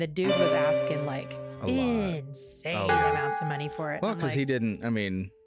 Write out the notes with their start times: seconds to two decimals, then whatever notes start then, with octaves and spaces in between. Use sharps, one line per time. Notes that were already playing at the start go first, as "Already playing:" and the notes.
0.24 C3 D5
2.89 A4 G5 G#5 F#6 G#6